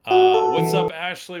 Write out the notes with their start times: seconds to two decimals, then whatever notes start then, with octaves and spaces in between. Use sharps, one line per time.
0.11 F#4
0.34 A4
0.58 E3